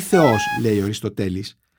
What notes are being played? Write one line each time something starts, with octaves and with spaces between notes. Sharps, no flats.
F#5
E5
G#5